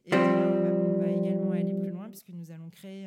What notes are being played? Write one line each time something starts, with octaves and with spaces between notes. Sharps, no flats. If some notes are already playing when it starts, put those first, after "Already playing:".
F3 G3 C4